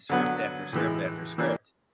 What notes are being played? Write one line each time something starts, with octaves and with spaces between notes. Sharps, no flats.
D3 F#3 B3
A2 E3 G#3
E3 G3 A#3 D4